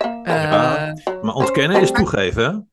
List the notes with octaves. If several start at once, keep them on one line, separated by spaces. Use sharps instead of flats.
A#3 E5
A#4 B4 F5
D#4 F5
F#3
C#4 B4 C5
G3 A3 C4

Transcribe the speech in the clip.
ja, eh, maar ontkennen is toegeven.